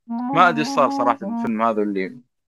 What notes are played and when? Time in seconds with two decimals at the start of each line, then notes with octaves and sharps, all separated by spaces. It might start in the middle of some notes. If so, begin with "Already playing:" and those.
0.09 A#3
0.19 B3
0.29 C#4
0.40 B3
0.51 A#3
0.67 C#4
0.76 B3
0.86 C#4
1.21 G3
1.29 A#3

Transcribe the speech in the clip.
ما أدري إيش صار صراحة الفيلم هذا اللي